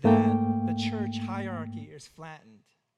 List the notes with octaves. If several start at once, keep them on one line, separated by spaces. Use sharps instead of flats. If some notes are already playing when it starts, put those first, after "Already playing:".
G#2 A3 A#3 G5